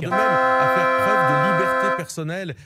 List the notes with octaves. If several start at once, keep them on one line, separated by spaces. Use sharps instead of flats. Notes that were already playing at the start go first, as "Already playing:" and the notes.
C4 F4 E5 G5